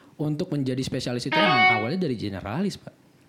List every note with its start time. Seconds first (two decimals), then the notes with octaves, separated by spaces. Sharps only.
1.32 D#4
1.39 G#4
1.46 F#4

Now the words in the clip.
untuk menjadi spesialis itu emang awalnya dari generalis pak.